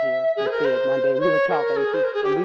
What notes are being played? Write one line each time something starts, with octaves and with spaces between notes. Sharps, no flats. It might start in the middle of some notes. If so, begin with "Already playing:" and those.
Already playing: E5
G#4
C5
A#4
C5
C5
C#5
A#4
G#4
C5
A#4
G#4
G4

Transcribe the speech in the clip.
here that said one day we were talking and she and we